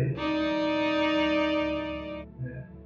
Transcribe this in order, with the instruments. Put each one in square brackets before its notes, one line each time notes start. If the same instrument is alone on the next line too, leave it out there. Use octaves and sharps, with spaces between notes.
[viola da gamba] D#4 D5